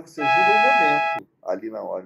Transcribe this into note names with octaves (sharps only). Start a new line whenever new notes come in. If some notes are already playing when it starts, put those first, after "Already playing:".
E5 G#5